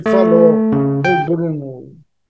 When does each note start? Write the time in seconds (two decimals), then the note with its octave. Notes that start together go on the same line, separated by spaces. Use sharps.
0.06 A3
0.72 C#3
1.05 G5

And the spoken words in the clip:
falou para o Bruno: